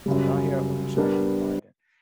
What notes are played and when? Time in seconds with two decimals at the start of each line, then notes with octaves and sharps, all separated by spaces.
0.06 F#2 C#3 G3
0.97 G3 B3 D4 A#4